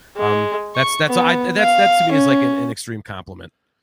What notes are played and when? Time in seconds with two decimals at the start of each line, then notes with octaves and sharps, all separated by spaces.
0.17 G#3
0.75 C#6
1.08 B3
1.59 F5
2.12 C#4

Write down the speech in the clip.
um, that's that's I that's that to me is like an, an extreme compliment.